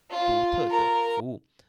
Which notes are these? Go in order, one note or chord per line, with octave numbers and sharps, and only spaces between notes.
F4
A#4